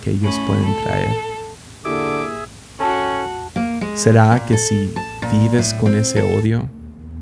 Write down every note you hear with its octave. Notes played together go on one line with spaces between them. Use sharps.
A2 C#4 B5
A4
D3 A#3 E4 G4 G#4 E5 D6
C#4 F#4 A4 A5
A#3
G#3
A#2
A4
A5
A#2
A2
C4
A4